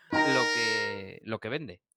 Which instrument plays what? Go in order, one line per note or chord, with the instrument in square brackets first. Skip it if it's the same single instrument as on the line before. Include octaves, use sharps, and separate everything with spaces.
[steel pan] D#4 G5 A#5 [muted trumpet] A#4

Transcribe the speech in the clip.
lo que, lo que vende.